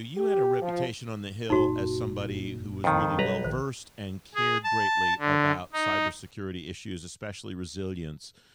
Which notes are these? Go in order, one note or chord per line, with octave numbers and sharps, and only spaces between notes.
G4
F3
F#1 A#2 D#4 F#4
F2 D#3
B1 G3 B4 A#5
A#1 D#3 C5
G#4
A5
D3
D#4